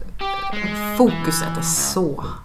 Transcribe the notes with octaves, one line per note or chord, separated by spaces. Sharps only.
G4
G#3
E3
C#2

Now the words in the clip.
kundfokuset är så